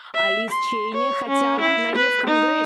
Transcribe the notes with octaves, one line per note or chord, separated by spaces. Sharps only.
E5
C6
C#5
C#4
E4
B4
D#4